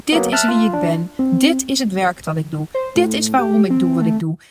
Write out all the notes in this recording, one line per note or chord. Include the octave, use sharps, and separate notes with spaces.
F#3 A#3 B3
E5 A5 F6 F#6
F4
D4
C4
C5
A2
G4
C4
A3